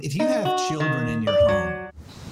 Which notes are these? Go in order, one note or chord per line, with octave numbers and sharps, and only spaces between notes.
D#4
F#4
D#3
D5
F#3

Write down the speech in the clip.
if you have children in your home,